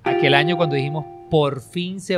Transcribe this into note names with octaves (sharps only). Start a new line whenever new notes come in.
F4 G4